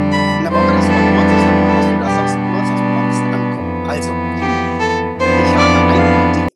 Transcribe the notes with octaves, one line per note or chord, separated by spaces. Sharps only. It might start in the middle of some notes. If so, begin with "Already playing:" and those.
Already playing: F2 D3 G3 D4
B5
F2 E3 G3 B3 D4 C5
A4
A4
A4
B2 G3 B3 D4 G4
F2 E3 B3
G4
A4
F2 E3 B3 D4 C5
D5
F5